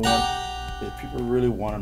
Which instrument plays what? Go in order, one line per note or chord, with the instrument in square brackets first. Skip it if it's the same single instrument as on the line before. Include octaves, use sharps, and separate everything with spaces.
[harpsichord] G4 F#5 A#5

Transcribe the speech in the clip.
what? If people really want to